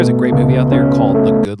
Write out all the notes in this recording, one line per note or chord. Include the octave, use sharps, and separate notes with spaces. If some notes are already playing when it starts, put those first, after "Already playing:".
Already playing: B2 A3
C#2
C#4
A3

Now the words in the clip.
is a great movie out there called The Good